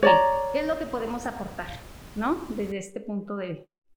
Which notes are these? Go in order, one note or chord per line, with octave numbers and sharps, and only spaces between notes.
C#5 D5 A#5